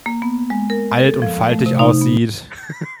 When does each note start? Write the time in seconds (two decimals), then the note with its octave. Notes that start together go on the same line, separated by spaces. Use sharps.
0.06 A#3
0.22 B3
0.50 G#3
0.70 A#4
1.04 A4
1.22 F3
1.50 A3
1.66 C3
1.79 D#4
2.01 B3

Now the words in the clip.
alt und faltig aussieht.